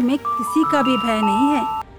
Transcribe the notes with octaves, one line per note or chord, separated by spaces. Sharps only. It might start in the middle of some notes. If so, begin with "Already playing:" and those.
D6
B5
E6
F7
A5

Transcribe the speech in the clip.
में किसी का भी भय नहीं है।